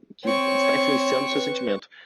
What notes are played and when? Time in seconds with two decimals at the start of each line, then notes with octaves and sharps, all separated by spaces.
0.24 C4 C#5 C#6
1.34 B4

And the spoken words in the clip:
que está influenciando o seu sentimento,